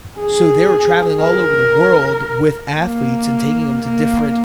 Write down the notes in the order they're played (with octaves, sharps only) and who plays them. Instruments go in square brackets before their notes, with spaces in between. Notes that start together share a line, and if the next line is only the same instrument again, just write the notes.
[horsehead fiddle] G#4
A#4
A#3
A#3